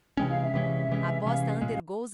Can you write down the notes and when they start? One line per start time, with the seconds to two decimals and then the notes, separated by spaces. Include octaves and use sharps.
0.17 C3 E3 G#3 C#4 G5
0.29 F5
0.42 E5
0.54 C3 E3 G#3 C#4
0.89 C3 E3 G#3 C#4
1.25 C3 E3 G#3 C#4 F5
1.61 A#2 G#3 C#4